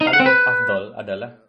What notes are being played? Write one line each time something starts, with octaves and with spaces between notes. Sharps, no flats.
D#4
F5
F#5
C4
B4